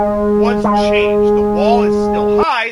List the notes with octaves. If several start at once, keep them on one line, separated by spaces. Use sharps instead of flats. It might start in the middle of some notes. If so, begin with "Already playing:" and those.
Already playing: G#3
G#3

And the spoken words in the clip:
was changed. The wall is still high.